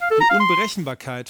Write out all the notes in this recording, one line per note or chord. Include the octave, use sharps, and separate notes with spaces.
F5
A4
A#5
F5
C6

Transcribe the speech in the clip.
die Unberechenbarkeit